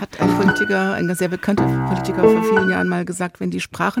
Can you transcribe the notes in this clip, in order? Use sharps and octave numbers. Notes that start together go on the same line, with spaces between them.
A#1
F#6
C2
A3
F#6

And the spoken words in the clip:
hat ein Politiker, ein sehr bekannter Politiker vor vielen Jahren mal gesagt, wenn die Sprache